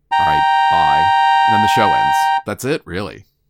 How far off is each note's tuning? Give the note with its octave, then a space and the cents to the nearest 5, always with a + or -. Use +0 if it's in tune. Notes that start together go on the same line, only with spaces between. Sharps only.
G5 +0 A#5 +0